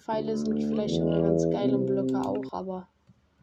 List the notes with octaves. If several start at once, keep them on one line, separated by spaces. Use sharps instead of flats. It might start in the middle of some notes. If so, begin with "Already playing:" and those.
D2
E2
C3